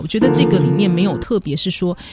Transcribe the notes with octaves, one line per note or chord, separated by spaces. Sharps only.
D3 F3 A#3